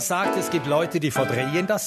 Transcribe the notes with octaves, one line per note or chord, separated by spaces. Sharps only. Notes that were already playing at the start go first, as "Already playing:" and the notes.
A#3 C#4 E4 F#4 A4 B4
D3 G#3 E5 G5 G6